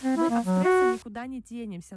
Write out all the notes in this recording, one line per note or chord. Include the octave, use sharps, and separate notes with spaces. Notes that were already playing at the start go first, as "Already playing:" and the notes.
C4
E4
A#3
F#3
F#4